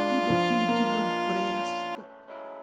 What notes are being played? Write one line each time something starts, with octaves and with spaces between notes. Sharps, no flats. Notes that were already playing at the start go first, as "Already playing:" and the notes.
Already playing: G#3 D4 F4
F3
A#3